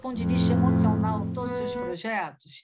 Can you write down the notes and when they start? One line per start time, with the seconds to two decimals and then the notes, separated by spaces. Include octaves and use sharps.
0.16 F2 A2
1.43 B3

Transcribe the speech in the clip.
ponto de vista emocional, todos os seus projetos?